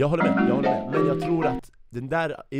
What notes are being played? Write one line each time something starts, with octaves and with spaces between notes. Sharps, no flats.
F#3 G#3 C4 C#4 D5
F#3 G#3 A#3 C#4 E4 F#4
C5 C#5 D#5 E5 F#5 A5
E3 D#4 F4 G4 B4
F4 F5
C4 A#4 F#5